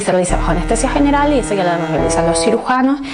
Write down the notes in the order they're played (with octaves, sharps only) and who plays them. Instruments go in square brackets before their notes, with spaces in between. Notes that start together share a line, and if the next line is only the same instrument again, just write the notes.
[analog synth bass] D#1 [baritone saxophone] D#3
[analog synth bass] D1 [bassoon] E3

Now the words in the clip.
se realiza bajo anestesia general y eso ya la realizan los cirujanos